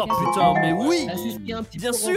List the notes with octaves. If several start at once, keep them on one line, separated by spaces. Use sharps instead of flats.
C5 A#5 C#6
F4 G#5 C6
C5 F5 G#5
F4 D#5 F#5
F4
C5
F4
F4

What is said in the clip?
Oh 4 putain, mais oui Là, c'est ce qui est un petit Bien peu sûr.